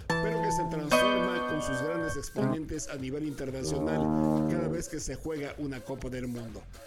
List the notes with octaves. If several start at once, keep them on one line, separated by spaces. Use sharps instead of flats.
E3 A5
B3 D4 D#5 C#6 G6
C3 G#3
D#2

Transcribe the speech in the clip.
pero que se transforma con sus grandes exponentes a nivel internacional cada vez que se juega una Copa del Mundo.